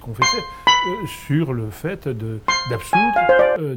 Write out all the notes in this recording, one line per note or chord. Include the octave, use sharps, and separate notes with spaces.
C6
B5
C6
G#5
F5
C5
D5